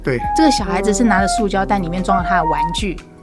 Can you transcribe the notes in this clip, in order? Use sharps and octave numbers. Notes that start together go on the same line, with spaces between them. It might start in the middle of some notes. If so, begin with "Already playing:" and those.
G#5
G3
F5
C3
F5
A#5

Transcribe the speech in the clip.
对，这个小孩子是拿着塑胶袋，里面装了他的玩具，